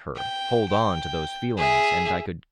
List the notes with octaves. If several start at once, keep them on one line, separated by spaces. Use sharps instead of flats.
G5
G5
G#4 E5